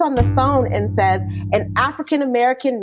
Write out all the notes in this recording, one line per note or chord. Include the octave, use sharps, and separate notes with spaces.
A1 G2